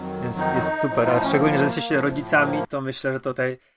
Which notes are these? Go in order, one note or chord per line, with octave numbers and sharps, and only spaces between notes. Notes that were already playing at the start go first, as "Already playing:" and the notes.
Already playing: F2 D#3 F#3
D#4
A2 F3
F4
D#4
C#4
C4
A#3
A2 F3
A3
A#3